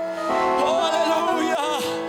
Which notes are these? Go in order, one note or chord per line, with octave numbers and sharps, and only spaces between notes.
D#5
A3 C4 F#4 E5
A3 E4 G4 F#5
G5
G5
F#4 F#5
B3